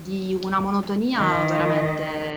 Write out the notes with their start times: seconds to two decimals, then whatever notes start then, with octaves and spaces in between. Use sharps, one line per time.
1.17 D#3